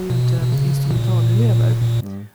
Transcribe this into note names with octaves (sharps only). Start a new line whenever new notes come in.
B2
B2
C#3
B2
A#2
A#2